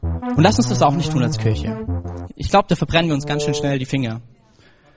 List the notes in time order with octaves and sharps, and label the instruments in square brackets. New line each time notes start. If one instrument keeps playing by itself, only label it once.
[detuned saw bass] E2
B3
G2
B2
C#3
D#3
A2
D2
A3
F2
F2
[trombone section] D3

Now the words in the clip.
Und lass uns das auch nicht tun als Kirche. Ich glaube, da verbrennen wir uns ganz schön schnell die Finger.